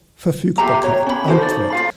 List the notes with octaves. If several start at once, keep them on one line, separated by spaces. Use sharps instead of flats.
F4 G4 E5 A#5
F#4 C#5
C#4 B5
F#4 A4 A#4 C5
D#4 D5
F4 F5 B5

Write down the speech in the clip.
Verfügbarkeit, Antwort